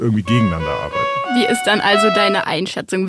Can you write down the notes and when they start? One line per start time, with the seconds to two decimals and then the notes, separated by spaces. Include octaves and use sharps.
0.27 C#5
0.60 B4
0.94 C#5
1.27 F#5
1.93 E5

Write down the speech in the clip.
irgendwie gegeneinander arbeiten. Wie ist dann also deine Einschätzung?